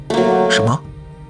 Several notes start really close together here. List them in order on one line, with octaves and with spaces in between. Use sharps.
A3 A#3 F#3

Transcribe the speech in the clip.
什么？